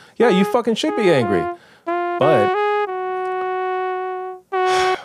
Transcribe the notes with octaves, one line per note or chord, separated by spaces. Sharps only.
G#4
G#4
F4
F4
F#4
G#4
F#4
F#4